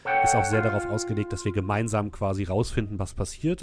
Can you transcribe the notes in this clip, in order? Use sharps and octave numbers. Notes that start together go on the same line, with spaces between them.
A4 C#5 F#5 G5
F4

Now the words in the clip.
ist auch sehr darauf ausgelegt, dass wir gemeinsam quasi rausfinden, was passiert.